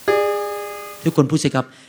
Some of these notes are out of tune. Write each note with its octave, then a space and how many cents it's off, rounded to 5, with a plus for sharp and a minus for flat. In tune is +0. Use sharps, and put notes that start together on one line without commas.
G#4 -20 D5 +25